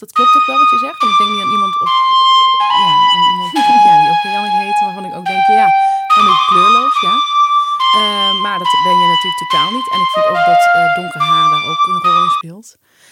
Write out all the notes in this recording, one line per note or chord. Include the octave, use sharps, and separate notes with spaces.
D#6
D6
C6
G#5
B5
G#5
G5
D#6
D6
C6
D6
D#6
D6
C6
B5
C6
C6
D#5
F5
D6
D#6
D6